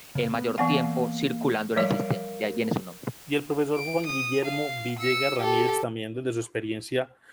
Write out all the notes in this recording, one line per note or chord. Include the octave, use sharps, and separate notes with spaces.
C#3
B3
E3 A#3 B3 F5 F#5
F3 G3 A#4 C#5 F5
D7
D#6
F5
E6 C#7
G4 A4